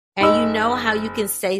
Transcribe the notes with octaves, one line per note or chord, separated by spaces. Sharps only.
F#1 D#4 D#5 B5 E6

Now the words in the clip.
and you know how you can stay